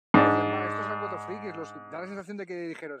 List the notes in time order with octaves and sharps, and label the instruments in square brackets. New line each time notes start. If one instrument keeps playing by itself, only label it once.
[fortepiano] G#2 D4